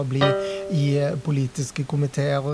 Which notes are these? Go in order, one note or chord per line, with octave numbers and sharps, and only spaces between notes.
G3 D#5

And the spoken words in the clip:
å bli i politiske komiteer